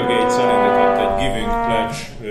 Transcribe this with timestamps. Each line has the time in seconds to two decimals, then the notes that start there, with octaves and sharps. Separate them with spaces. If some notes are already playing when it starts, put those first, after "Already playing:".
Already playing: F#2 B3
0.36 G2
1.38 A#3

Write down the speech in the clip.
Gates elindított egy Giving Pledge